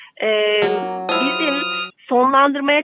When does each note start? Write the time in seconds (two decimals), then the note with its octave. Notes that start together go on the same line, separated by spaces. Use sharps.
0.62 F#3 A#3
1.09 F3 E4 D#6 F6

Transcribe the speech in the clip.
e, bizim sonlandırmaya